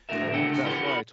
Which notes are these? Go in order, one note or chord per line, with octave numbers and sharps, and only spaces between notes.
A2 D3 F#4 A#4 E5
C#3 D4 A4 F#5 G5
E4 G4 A#4 F#5 C6
A#4 F#5 B5